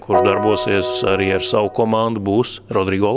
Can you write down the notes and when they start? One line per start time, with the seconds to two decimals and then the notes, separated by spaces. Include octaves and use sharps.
0.13 F#4 B4 D#5 F#5 B5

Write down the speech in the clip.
kurš darbosies arī ar savu komandu, būs Rodrigo